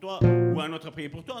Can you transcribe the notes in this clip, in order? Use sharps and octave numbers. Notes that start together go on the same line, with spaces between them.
A#2 F3 F#3